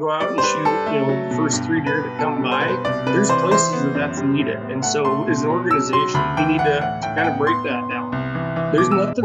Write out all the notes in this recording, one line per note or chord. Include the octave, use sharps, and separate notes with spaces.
G3 D5
C5
G3 B4
G3 A4
A3
F#3
B2
G2
G2
B4
B3
B2 A4
G3
C5
B2 B4
C5
C2 D5
C3 B4
E3 C5
E3 C5
B3
F#2
G3
A2
B3
A3 F#5
A3 C6
B2
F#3
F#3 E6
F#3 C6
D2 B5
E3 G5
E3 F#5
A2 F#5
A2 G5
F#5
B3 G5
B3 C6
B3
B3
C2
E3
E3
B2 D6
E6